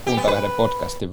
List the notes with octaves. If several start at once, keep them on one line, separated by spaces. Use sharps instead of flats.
G4
B3
B4